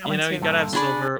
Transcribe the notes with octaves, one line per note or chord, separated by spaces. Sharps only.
G2 A#2 A4
C#3 D4 G#4 D5 B5